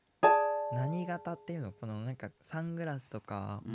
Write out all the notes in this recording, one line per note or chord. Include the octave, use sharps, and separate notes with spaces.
G#4 D5 A5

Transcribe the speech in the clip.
何型っていうの？このなんかサングラスとかうん。